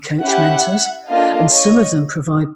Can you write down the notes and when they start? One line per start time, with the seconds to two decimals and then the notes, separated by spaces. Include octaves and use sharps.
0.21 C#4 E4 G4 E5 F#5
1.07 A#3 D4 F4 A4 D#5 F5
1.50 C#5 D#5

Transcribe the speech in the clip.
coach mentors, and some of them provide